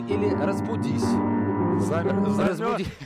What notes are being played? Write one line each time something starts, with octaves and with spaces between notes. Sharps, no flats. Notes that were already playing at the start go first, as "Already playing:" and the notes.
Already playing: A#2
G2
G#2
G2
A#2
A#2
G2
A#2
G#2
G#2
G3
F3
G3
G3
G#3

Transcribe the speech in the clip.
или разбудись. Вот. Замер- Разбуди,